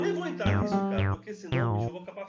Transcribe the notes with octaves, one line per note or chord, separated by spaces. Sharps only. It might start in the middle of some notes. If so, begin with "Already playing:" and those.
Already playing: F3
G2 G#3
G#3
G3
G2
C3 F3
A#2
G#2
A#2